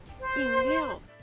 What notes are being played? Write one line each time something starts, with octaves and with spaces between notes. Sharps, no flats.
C5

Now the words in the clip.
饮料、